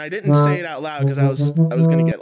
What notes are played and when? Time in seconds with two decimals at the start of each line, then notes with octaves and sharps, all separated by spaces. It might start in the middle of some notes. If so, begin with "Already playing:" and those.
0.25 D3
0.99 C#3
1.17 C#3
1.37 D3
1.55 E3
1.73 E3